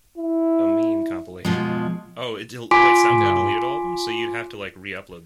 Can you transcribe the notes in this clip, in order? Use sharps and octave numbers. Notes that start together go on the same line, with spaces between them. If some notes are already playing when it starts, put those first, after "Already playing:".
E4
B2 F3 G#3
F4 G#5 C6 D6 B6 D7